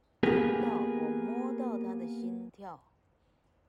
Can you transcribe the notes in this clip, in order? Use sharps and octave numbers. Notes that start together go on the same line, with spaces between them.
A#3 B3 G4 G#4 A#4 B4